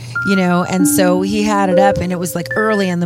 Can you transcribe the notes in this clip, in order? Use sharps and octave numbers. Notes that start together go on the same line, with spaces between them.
F6
D4
C5
A6